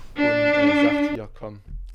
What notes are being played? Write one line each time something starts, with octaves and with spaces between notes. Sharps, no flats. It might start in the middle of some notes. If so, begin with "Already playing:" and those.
D4